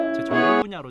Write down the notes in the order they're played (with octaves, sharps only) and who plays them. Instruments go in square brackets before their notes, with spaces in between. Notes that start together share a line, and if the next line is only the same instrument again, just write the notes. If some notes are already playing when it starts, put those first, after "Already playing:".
Already playing: [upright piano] C#4 E4
[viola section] B3 G#4 C#5 [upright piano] E4